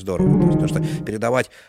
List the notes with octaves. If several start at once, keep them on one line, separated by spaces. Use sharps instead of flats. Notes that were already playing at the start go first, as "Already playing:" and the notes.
F#3
D3
G#3
F3
D#3